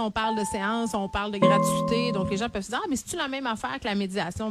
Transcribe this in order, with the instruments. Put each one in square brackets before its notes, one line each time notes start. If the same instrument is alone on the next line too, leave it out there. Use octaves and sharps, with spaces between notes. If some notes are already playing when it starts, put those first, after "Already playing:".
[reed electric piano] A5
E3 G#3 B3 C#5 C6